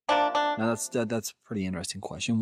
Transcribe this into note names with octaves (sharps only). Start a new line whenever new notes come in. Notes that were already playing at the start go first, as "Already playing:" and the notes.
C3 F3 A#3 D4
D4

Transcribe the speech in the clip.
Now that's that, that's a pretty interesting question.